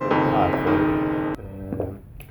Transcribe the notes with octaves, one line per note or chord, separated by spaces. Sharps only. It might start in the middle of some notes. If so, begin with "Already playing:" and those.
Already playing: F#1 F2 D#3 C5
F#1 F2 D#3
F#1 F2 D#3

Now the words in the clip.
til å erfare eh,